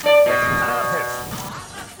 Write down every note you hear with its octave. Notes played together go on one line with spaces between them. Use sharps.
D4 D5
B2